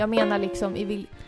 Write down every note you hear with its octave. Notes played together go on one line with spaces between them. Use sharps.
F4 C#5